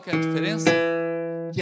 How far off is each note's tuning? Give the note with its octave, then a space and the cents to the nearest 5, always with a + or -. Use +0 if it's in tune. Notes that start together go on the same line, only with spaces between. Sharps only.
E3 -35
E3 +20